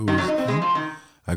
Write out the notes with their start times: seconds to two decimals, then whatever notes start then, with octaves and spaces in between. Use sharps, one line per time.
0.08 D#3
0.18 F#3
0.28 D#4
0.38 C4
0.48 G#3
0.62 F3
0.75 D#3